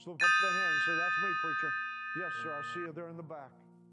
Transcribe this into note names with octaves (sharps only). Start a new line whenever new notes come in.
D#6 G6 A6 D#7